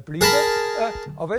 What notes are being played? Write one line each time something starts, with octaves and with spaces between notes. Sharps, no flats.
G#4 A#4 A5 B5